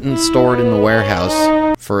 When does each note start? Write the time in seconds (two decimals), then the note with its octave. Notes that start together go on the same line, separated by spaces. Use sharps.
0.10 E4
0.49 B3
0.88 C#4
1.27 D#4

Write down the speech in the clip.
and stored in the warehouse for